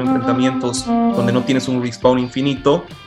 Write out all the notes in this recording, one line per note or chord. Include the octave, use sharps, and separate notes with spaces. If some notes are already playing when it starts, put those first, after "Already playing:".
Already playing: C4
A#3
G3